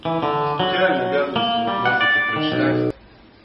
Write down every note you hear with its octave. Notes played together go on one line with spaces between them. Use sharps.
E3
D3
F#3
A#3
G3
F#5
D5
D#3
B1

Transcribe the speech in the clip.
материальные обязанности вы можете прочитать,